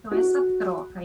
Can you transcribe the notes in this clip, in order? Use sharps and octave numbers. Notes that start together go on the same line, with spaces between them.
F#4